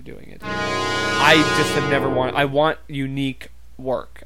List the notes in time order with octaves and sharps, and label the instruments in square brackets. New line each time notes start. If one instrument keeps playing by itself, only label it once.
[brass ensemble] B1 F#2 A2 [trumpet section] G#3